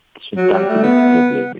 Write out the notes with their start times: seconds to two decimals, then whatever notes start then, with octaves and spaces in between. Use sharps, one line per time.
0.37 F#3
0.52 G3
0.69 A3
0.83 B3